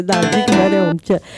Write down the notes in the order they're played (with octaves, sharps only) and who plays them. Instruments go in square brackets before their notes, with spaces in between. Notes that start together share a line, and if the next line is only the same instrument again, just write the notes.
[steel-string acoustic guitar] A3
D3
B3
B3
E2 D4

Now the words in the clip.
Da, zic mereu îmi, ce.